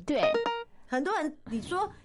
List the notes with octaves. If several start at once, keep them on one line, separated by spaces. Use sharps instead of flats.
D#5
A#4
A#4